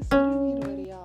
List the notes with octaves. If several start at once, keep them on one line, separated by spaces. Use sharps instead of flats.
C#4